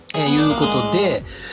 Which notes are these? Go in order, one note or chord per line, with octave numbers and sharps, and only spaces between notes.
G#4
B3
D4
A#3
G#3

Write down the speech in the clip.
えー、いうことで、